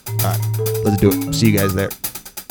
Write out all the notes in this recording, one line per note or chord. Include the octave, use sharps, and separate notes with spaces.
A2
A2
A2
A4
G5
C#4
D#3
D#6